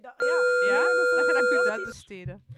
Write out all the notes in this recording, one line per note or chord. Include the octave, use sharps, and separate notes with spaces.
B4 F6